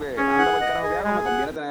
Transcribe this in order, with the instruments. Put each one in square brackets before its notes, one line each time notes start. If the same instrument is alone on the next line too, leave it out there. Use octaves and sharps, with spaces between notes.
[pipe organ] C#4 [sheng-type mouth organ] G#4
[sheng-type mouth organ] F#5
D#5
G#4
[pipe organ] G#3 [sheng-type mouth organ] G#4
[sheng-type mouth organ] F#5